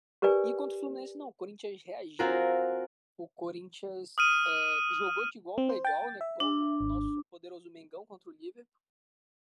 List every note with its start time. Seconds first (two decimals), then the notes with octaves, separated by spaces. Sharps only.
0.22 G4 A#4 B4 D5 G#5
2.19 C4 F4 F#4 G#4 A#4
4.18 D#6 F6 D#7
5.58 C4
5.69 C5
5.85 G5 A6
6.21 E5
6.40 D4
6.80 G#1